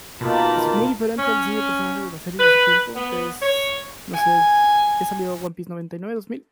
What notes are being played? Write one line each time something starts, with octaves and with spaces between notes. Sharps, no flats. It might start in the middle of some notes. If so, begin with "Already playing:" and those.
B2 A#3 D#4 F4 A#4 A5 B5
C#4
B4
B3
C#5
G#5